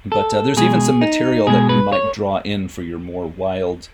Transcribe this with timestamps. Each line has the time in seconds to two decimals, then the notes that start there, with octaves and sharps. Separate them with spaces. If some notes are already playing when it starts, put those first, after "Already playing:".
0.12 A4
0.57 B2 G#3 G#4
1.01 D#4
1.47 B2 G#3 G#4
1.69 B4
1.92 C#5